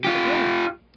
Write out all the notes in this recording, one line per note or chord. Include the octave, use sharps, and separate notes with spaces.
F4 G4